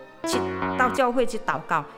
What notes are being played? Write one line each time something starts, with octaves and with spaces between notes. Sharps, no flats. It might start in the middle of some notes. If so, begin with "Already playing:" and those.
E4
F#2 F#4
F#2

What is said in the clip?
去到教会去祷告。